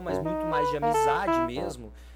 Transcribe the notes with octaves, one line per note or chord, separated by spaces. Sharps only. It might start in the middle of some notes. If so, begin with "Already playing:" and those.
F#2
D#4
B4
A#3
A4
E4
G2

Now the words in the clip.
mas muito mais de amizade mesmo